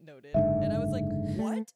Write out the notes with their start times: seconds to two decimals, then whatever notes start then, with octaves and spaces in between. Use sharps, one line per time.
0.34 F#1 G#2 D3 E5
1.39 A3